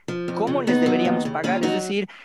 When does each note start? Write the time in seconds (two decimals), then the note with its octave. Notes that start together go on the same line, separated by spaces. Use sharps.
0.08 F3
0.28 F2
0.47 C#3
0.67 D#2 B3 D#4
0.86 F#3
1.05 D#2
1.25 C#3
1.44 D#2 C#4 F4
1.63 F#3 D#4 F#4